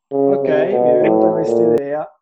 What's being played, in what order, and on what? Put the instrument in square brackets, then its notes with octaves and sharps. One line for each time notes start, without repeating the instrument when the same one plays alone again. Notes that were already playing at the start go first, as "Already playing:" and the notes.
[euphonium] C#3
C3
B2
A2
A#2